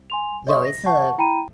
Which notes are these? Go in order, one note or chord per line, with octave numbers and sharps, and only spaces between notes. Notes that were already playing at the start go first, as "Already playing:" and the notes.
G#5 C6 F7
C#5 D#5 E5 C6 C#6 D#6
A#6
F#5 A5 C#6
E4 G5 A#5 B5 D#7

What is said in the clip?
有一次